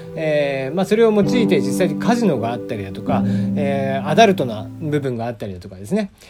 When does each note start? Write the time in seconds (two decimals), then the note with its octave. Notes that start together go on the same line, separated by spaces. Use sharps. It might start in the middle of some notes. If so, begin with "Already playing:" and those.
Already playing: E3 G4 B4
1.23 D3 G3 D4 G4 B4
3.07 A2 G3 C4